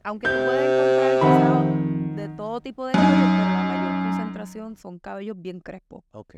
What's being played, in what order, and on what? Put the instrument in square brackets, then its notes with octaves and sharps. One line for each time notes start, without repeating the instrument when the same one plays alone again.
[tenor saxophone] C3 [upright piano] G6
[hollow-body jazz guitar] F2 B5 [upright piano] D#3 F#5
[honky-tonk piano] F#2 D#4